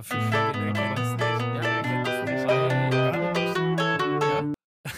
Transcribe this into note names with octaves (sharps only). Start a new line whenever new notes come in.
A2 B3
E4 A4 D5
G#2 B3
E4 A4 D5
A#2 B3
E4 A4 D5
B3
E4 A4 D5
B2 D4
G4 B4 D#5
C3 D4
G4 B4 D#5
D4
G4 B4 D#5
F3 D4
G4 B4 D#5
E3 F#4
A4 C#5
D3 F#4
A4 C#5